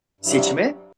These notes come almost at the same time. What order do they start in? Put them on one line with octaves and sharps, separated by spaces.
G2 E3 F#3 C3 G3